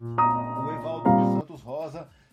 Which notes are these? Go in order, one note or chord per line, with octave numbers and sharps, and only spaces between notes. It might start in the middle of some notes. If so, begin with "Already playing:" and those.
Already playing: A#2
A#5 D#6
A#2 G3 C4 F5 A#5